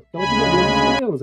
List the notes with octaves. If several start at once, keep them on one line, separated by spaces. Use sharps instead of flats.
D2 C#3 G#3 G#5 B5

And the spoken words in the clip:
Porque ela queria ver as estrelas,